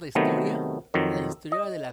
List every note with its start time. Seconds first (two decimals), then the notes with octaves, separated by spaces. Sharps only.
0.15 C3 D#3 F#3 A3 B3
0.94 F2 D#3 F#3
1.52 D#5